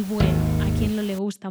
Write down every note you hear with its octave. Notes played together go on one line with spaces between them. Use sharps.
G#1 D#2